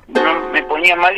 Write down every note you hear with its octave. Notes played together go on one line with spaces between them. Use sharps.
F#4 G#4 C5 A5